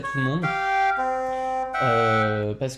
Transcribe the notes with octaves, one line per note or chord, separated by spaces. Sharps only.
C#5
G4 F5 G5
C4
E5 F#5 G5